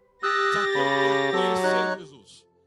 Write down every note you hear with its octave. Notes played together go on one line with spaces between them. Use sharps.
G4 D#6 E6 F#6 A6 A#6
C#3 B5
F#3 A4
D#4 C#5 F#6